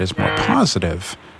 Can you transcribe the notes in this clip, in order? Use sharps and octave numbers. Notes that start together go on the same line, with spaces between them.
G#2 D#3 D#5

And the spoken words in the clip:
is more positive